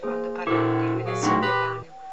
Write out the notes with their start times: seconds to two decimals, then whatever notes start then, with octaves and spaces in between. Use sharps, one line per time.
0.03 A#3 G#4 C5
0.47 A#2 E4 F#4 A4 C5
1.06 F#3 G#4 F5
1.23 A2 F#3 D#4 F#4 G5 C6 A#6
1.43 G4 B4 D#6